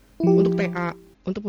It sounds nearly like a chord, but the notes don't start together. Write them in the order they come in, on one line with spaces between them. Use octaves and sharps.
E4 F3 G4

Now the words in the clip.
untuk TA, untuk